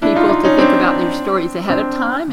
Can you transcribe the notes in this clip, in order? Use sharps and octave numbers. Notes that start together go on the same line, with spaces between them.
D4 E4
D#4 F4
D#4 F4
C#4 D#4
C4 D4
C4 D4